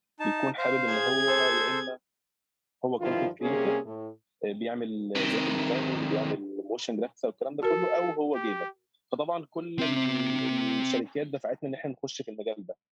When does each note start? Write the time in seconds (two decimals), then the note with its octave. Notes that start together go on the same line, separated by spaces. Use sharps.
0.20 D#4 A5
0.58 C5 F5
0.90 G#4 G#6
1.27 A4 C5
3.00 G2 D#3 F3 E4 F4
3.40 C3 G3 A#3 C#4 G#4
3.85 A2
5.15 C3 D#3
7.63 F#4 A4 A#4
8.34 G4
9.79 C4 E5